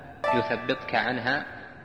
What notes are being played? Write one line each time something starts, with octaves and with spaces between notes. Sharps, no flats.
D5 E5 A5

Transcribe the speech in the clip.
يثبطك عنها